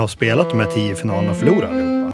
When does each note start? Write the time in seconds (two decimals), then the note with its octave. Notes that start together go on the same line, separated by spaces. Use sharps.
0.21 E3
1.09 F3
1.39 A3
1.69 C4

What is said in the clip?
och spelat de här tio finalerna och förlorat allihopa.